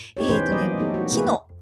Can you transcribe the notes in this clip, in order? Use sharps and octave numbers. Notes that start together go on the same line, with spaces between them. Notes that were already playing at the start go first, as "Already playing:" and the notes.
D#4 G4 C#5
B2 E3 C#4 G4 B4 C5
F#3 G3 A#3 D5 D#5
A3 B3 D#4 G4 A4
F#4
B2 A3 A#3 E4 B4